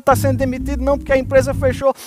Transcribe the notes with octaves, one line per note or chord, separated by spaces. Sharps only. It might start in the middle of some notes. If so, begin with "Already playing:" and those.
G#2
A1
C4
B1
D#4
C#4
G#2
A#2
F#1
D3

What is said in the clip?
está sendo demitido, não, porque a empresa fechou.